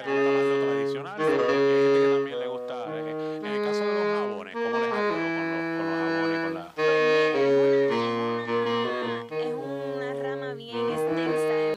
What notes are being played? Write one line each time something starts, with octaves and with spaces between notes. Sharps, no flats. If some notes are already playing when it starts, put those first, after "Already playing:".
C#3
D#3
C#3
B2
C#3
B2
D#3
G#3
A#3
A#3
G#3
E3
D#3
C#3
A#2
A#2
A#2
B2
A#2
D#3
D#3
C#3
A#2
D#3
E3
D#3